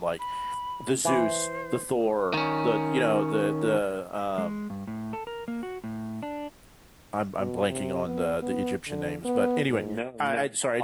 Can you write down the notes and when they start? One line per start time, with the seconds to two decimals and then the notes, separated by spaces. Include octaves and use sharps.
0.19 B5
1.05 E3 C5
2.34 D#3 C#4
4.38 G#3
4.70 G2
4.87 A2
5.13 A4
5.27 A#4
5.48 A#3
5.63 F#4
5.84 A2
6.23 D4
7.38 B2
7.69 C3
8.06 B3
8.42 B3
8.88 D3
9.25 B3
9.68 G#2